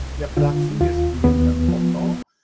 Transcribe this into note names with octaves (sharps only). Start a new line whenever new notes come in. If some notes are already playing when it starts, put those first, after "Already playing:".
Already playing: C2
D3 F4
D#2 F4
D#2 B3
F3